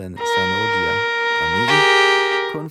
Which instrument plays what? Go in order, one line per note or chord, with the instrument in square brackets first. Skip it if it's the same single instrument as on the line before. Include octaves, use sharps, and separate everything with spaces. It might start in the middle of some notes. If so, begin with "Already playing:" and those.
[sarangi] A#4
[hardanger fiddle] G4 G#4